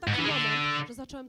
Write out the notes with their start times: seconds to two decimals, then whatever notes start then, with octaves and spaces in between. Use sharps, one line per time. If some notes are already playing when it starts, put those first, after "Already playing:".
0.07 G#2
0.13 B3
0.18 E3
0.24 G#3
0.30 D3